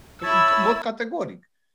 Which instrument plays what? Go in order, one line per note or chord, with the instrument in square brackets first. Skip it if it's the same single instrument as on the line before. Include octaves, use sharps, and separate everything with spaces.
[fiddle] E4 B5 [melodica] C#5 A5 [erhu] E6